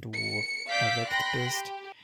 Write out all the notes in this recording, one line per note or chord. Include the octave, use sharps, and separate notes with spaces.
C#7
D5 F5 D6 E6 G6 B6
G5 B5 C6 F#6 A#6
G4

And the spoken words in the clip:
du erweckt bist,